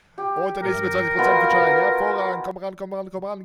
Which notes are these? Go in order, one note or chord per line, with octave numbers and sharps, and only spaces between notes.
G4
A#4
B2 B3 F4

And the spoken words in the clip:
Und der nächste mit Unangenehm. 20% Gutschein. Hervorragend. Komm ran, komm ran, komm ran.